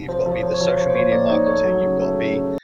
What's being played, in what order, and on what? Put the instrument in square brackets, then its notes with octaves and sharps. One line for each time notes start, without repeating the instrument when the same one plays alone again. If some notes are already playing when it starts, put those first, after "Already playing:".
Already playing: [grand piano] C2
[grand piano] F3 [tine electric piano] C5
[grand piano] F3
[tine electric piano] C#5
[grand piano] F3 [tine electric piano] C5
[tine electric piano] C#5
[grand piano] F3
[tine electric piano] C5
[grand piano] F3 [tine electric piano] C#5
[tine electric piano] C5
[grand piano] A#3 [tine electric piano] C#5
[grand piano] A#3 [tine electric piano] D5
[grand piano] D#4 [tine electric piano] C#5
[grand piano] A3 [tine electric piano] C#5
[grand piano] F#3
C#3
A3
C#3
A3